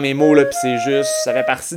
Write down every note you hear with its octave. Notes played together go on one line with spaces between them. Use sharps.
C#5
F5
D#5
D#5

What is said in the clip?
mes mots, là, puis c'est juste, ça fait partie